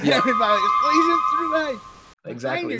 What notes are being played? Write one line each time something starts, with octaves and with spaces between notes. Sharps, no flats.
C6 D6 D#6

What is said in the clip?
Everybody squeezing through my exactly.